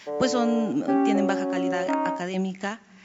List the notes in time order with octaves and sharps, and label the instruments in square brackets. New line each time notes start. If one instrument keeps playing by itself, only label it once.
[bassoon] D3
[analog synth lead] C#4 [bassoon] G4
[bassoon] F#3
[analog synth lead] C#4 [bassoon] D#4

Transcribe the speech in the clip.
pues son tienen baja calidad académica